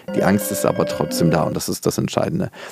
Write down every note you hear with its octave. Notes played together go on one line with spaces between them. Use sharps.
G3 C5
D5
C5
D4 D5
F#3 D5
C5
B3 D4
C5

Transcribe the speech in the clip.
Die Angst ist aber trotzdem da und das ist das Entscheidende.